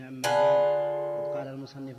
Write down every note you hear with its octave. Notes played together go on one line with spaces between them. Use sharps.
D3 F4 G#4 B4